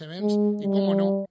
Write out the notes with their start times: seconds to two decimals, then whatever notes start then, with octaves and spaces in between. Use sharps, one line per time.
0.20 G#3
0.62 G3